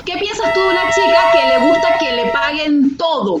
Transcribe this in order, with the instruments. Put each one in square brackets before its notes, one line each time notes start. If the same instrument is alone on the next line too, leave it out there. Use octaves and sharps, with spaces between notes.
[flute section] E5 A#5